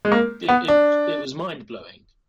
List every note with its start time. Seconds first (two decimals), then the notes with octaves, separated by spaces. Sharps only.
0.05 G#3
0.12 A#3
0.48 B3
0.68 D4